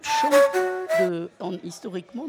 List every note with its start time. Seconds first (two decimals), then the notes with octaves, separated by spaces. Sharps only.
0.06 A5
0.31 C#5
0.54 F#4
0.88 E5